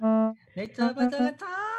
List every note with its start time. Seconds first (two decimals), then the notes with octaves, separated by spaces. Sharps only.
0.03 A3
0.80 A#3
1.00 B3
1.19 B3